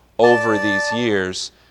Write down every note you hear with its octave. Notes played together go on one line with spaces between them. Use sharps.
D5 A5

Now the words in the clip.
over these years,